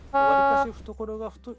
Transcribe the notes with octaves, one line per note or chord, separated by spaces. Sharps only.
C#4